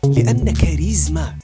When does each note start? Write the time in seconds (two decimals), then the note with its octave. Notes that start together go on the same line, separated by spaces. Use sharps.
0.03 C#3
0.17 A#2
0.42 D2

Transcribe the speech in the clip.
لأن كاريزما